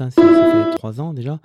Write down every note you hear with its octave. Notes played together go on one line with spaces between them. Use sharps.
E4